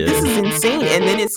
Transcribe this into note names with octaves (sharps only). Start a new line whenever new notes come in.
D#3 A4
A#3 D4 F4
D#3
A#3 D4 F4
D#3 A#4
G3 A#3 D#4 A4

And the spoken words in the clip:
this is insane. And then it's